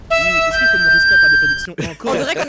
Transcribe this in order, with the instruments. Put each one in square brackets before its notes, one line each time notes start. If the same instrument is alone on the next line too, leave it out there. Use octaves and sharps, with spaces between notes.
[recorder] E5
G6